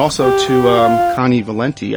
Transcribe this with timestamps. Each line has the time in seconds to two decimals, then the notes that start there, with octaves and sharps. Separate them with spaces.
0.20 G4
0.50 G4
0.78 F4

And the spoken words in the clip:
also to, um, Connie Valenti.